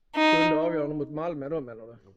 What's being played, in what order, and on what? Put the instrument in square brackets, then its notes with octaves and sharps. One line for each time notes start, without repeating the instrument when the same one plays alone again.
[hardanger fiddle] D#4